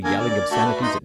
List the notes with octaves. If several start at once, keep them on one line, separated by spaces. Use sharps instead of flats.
D3 A#3 G#5
D5
A3 F#4
B4
D#4 C6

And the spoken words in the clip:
yelling obscenities at